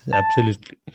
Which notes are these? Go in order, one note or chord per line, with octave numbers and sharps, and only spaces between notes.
A5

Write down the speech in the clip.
అబ్సల్యూట్లీ